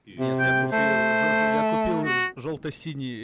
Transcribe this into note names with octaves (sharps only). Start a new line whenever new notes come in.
C3
G5
A3 C5
F#4